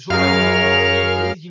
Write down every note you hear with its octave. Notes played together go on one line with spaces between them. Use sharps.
F#2 G#4 A#4 C#5 F5 F6